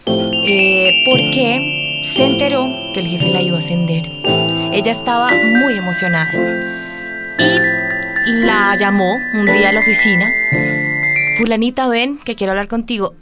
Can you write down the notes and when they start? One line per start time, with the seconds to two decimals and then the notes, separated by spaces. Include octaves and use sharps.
0.07 A2 F3 A3 C4 G4 G7
0.33 F7
0.47 D7
0.59 E7
0.85 F7
1.11 D3 F3 A3 C4 G7
2.16 A2 F3 A3 C4 G4 G7
3.20 D3 G3 C4 F7
4.24 A2 E3 A3 C4 G4 F7
5.29 G3 D4 F4 B6
5.55 G6
6.33 F3 A3 C4 F4
7.38 A2 F3 C4 G4 A6
7.57 A6
7.64 B6
7.91 A6
8.16 A6
8.42 G3 B3 F4 B6
9.47 A3 D4 G4 B4 B6
9.65 C7
9.82 C7
9.99 B6
10.52 D3 F3 A3
11.03 C7
11.16 D7
11.27 C7